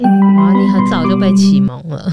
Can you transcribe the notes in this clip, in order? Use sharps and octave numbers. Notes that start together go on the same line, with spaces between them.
G3 G5
B5
G3
C6
B3 B5
B2 C6
G3 D6
G3